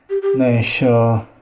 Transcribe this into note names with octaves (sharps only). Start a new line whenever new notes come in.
G4
G4